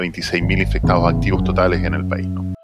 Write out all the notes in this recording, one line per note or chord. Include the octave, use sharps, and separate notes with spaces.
G#1
A1 E2 C#3
F#2